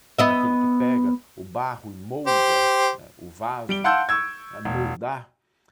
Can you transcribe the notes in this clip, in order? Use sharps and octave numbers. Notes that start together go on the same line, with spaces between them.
B3 D#5 E5
G4 C5
G3 D7 G7
F5 F#5 A5 C6 E6 G6
C#6 E6 G#6
E1